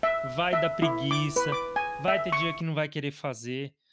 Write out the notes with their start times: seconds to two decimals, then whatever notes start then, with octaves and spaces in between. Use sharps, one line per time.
0.03 E5
0.53 E5
0.82 E4
1.11 D6
1.36 B4
1.52 D6
1.76 G#5
2.08 E5
2.32 C#6